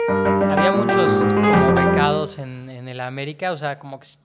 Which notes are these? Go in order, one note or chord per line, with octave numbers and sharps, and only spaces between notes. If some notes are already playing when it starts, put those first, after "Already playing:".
Already playing: A#4
G2
G2
G3
G3 G4
A#2
A#2 G4
G#2
G#2
G#3
G#4
F2 G4
F2
G4
G3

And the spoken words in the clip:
había muchos como becados en, en el América, o sea, como que